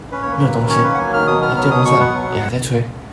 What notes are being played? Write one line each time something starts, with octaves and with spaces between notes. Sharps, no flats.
C#4 B4
A#3 C#5
B4
F#3
D#3
C#4 C#5
A#3 B4
F#5
F#3 G#5
D#3 F6
B2 D#6
B3 F6
F#3 F6
B2 D#6
B2 C#6
B3 F#5
F#3
B2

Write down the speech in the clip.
没有东西，然后电风扇也还在吹，